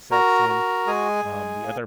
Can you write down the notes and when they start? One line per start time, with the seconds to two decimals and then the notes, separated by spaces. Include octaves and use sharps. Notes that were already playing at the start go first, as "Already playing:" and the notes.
0.11 F#4 A#4 A#5
0.49 F#4
0.87 G#3 G#4 G#5
1.25 G#3
1.62 A#3